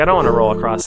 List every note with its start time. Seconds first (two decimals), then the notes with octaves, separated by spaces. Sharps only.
0.11 G#4
0.22 G#2 F3 A4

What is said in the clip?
I don't want to roll across